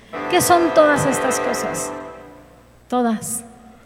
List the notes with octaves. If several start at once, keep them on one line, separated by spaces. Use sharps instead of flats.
G2 D3 E3 B3 C5 E5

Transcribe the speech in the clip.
¿Qué son todas estas cosas? Todas.